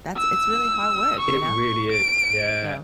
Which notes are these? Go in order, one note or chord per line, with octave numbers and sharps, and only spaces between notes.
E6
C#6
D7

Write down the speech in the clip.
That's, it's really hard work, you It know? really is, yeah.